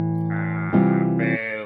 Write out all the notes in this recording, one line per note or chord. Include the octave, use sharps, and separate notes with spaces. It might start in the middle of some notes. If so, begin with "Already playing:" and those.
Already playing: A2 E3
C3 E3 G3 C4 F4